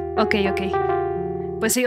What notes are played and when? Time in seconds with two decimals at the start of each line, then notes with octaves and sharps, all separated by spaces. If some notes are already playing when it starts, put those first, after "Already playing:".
Already playing: E2 F4 G4
0.17 F#4 G#4
0.32 E2
0.45 F4 G4
0.73 C#3 G4
0.81 F#4
0.89 F4 G4
1.16 F3